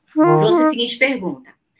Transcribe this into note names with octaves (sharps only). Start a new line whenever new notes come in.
D#4
D#3 F4
F4
D#4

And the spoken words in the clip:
trouxe a seguinte pergunta: